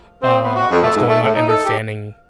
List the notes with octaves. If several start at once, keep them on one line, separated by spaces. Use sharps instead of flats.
C4
B3
F#4
F2
A3
G#2
A3
A2
D#4
A4
G4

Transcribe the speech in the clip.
uh what's going on and they're fanning